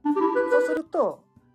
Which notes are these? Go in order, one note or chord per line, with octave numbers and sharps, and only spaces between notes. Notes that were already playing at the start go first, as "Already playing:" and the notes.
D4
G4
E4
B4
B4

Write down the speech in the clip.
そうすると、